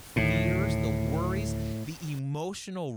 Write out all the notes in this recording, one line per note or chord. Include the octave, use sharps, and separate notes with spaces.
D2 A2 D#3